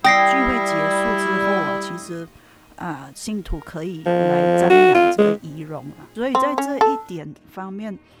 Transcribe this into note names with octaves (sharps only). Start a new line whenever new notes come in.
G3 E4 G5 D#6 A#6 C7
F3
F#4
F4
G#3
C4
C#4
A4